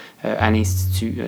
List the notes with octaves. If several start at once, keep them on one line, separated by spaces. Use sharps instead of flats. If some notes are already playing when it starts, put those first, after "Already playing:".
F#2